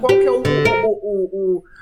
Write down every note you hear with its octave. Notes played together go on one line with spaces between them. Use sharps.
G4
D3
A#4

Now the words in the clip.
qual que é o, o, o, o- o-